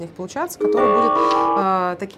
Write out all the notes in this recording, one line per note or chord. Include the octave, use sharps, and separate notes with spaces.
D#4 G#4
D#4 G#4 C5 D5 E5 G5 C#6
E4 A#4
G#5